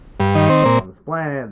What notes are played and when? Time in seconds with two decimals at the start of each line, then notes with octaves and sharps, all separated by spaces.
0.20 G2
0.35 D#3
0.49 C4
0.65 A#2